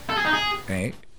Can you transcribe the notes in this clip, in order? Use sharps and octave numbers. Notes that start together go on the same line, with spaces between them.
A4
G#4
D#4
G#4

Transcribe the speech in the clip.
¿eh?